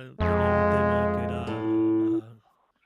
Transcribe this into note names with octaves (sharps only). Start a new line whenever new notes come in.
F2 G#3
A2